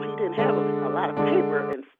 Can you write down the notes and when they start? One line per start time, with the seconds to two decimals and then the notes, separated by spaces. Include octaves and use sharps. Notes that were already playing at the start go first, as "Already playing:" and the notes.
Already playing: D3 G#3 D4
0.38 D3 G#3 D4
1.17 D3 G#3 D4